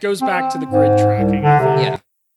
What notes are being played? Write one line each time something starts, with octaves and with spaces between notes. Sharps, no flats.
C4
G#2
C2
D3
C3